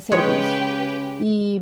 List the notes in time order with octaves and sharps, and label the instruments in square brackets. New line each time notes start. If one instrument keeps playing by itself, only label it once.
[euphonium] C#3 [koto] G#3 C#5 [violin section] G4 B4 G5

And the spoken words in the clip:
servicio. Y